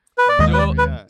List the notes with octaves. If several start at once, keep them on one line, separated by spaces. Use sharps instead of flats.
B4
D5
D#2 D#3 G#3 D#5
B4
D5
B4